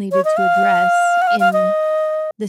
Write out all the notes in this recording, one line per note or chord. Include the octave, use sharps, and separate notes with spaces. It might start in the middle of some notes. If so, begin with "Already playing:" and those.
C#5
D#5
F5
F#5
F5
F5
D#5